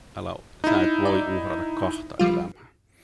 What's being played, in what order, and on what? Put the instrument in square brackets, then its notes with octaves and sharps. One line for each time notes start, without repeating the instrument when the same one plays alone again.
[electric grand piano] D#4 E4
[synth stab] D5
F3 G3 F4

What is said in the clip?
Älä, sä et voi uhrata kahta elämää.